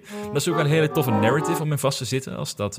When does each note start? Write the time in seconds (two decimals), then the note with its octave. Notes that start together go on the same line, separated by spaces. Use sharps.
0.09 G#3
0.50 A#3 F4 G#4 A4
0.65 A2 C#3
0.90 B3 G4
1.05 A2 D#3 G3 C4 D#4
1.38 D4 F#4 G#4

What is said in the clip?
Maar dat is ook een hele toffe narrative om in vast te zitten als dat